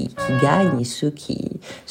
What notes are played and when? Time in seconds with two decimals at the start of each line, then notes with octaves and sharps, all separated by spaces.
0.17 A#1 C#5
0.63 A#2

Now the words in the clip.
gagnent et ceux qui,